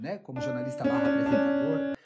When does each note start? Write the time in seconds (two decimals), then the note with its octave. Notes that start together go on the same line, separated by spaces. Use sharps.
0.36 D4
0.84 C#4
0.95 D4
1.05 C#4
1.26 D4
1.32 C#4